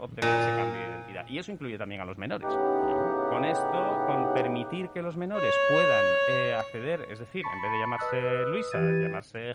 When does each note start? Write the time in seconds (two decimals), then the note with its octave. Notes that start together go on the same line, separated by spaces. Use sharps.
0.22 A#2
2.43 A2 C#3 B3 D#4 G4 F#5
5.36 C#5
7.42 A5 B5 C#6 A6 B6 C#7
7.98 B4 D#5 D#6 E6 F#6
8.71 E3 G4 B4 G#6 A6 D#7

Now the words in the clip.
obtener ese cambio de identidad. Y eso incluye también a los menores. Mm. Con esto, con permitir que los menores puedan eh, acceder, es decir, en vez de llamarse Luisa, llamarse